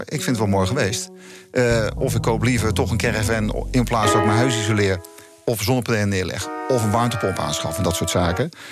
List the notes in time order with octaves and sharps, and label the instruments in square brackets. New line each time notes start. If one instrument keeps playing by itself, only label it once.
[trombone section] F#3
[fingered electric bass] A#1 C#3
A1 D#3
F2 B2 D3 G3
D1 C#2 A2 B3
F#1
[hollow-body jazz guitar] E4 G#4 D#5
[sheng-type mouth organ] D#4 F#4 A#4
D5 D#5 F5 G5 G#5
E4 D5
A#3 F#4 G4 C#5 F5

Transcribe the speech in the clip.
Ik vind het wel mooi geweest. Uh, of ik koop liever toch een caravan in plaats dat ik mijn huis isoleer, of zonnepanelen neerleg, of een warmtepomp aanschaffen, dat soort zaken.